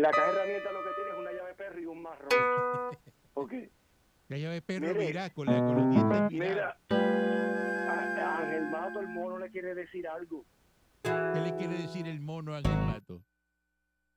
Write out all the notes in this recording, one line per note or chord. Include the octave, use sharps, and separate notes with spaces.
D5 D#6 B6
B3
B2
C3
A2
G#3
G3 A3 F4 B4 G#5 G6
E3 F#4 G#4
G#1 F#3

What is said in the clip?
la caja de herramientas lo que tiene es una llave perro y un marrón. Porque, La llave perro Mire, mirá, con, la, con los dientes virados. mira, a, a Ángel Mato, el mono, le quiere decir algo. ¿Qué le quiere decir el mono a Ángel Mato?